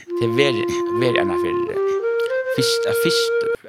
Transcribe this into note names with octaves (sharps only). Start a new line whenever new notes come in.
F4
A4
G4
A#4
C5
C5
A#4